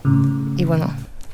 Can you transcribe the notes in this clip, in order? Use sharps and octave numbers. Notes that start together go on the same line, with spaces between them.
A2 C#3